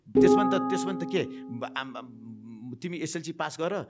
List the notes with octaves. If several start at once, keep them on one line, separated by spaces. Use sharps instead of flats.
C4 G#4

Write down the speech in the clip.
त्यसमा त त्यसमा त के? तिमी एसएलसी पास गर